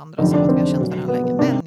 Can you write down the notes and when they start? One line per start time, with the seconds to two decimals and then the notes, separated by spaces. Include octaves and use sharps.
0.18 F1 F2 D3 D#4
0.34 D4
0.49 C4
0.79 B1 B2
1.08 B3
1.23 B3
1.39 C3 D#3 D4